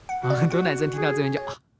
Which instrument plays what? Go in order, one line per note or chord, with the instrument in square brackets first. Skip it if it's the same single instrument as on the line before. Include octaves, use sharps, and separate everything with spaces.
[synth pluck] F#5
[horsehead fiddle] F#4
[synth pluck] D5
[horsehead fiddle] F#4 [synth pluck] F#5
[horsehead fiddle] G#4
[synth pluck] C#5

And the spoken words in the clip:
啊，很多男生听到这边就啊。